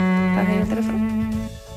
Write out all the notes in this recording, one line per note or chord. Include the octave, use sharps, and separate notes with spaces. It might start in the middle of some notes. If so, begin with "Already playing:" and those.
Already playing: F#3
A3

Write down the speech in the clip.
¿estás ahí en el teléfono?